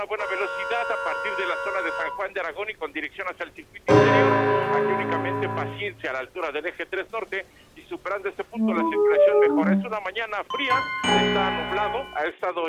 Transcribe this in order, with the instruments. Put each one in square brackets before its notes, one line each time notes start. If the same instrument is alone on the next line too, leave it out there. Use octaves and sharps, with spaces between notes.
[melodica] A#4 B4 C#5 B5
[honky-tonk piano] A1 A2 C#3 C5
[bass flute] A3
E4
G#4
D5
G#4
D4
G3
[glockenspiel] C6
[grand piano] C6 C7 [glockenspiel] F#6
[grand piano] B1 G#4 [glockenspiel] D7 F#7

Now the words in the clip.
a buena velocidad a partir de la zona de San Juan de Aragón y con dirección hacia el circuito interior. Aquí únicamente paciencia a la altura del eje 3 norte y superando este punto la circulación mejora. Es una mañana fría, está nublado, ha estado